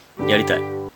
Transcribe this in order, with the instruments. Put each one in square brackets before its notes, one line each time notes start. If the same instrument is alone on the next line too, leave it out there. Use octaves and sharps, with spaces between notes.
[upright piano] G2 D3 G3 [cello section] G4